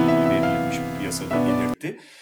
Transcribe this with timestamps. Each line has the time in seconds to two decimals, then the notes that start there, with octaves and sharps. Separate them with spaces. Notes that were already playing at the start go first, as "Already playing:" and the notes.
Already playing: C3 E3 B3 E4
0.08 E5
0.26 E5
0.43 F5
1.31 B2 B3 D4 E5
1.48 D5